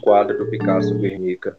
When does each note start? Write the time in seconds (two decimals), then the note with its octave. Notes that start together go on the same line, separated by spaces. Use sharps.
0.07 F#4
0.19 G4
0.29 G#4
0.41 A#2 A4
0.60 F#3 A3 D4
0.70 A4
0.80 A#2 G#4